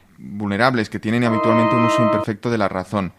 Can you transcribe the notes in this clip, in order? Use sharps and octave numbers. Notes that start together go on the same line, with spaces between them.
D#4 E4 A#4 D#5 E5 C6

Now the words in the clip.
vulnerables que tienen habitualmente un uso imperfecto de la razón.